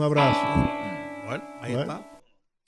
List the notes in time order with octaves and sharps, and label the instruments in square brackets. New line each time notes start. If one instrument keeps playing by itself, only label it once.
[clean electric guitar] C#4 D4 E4 B4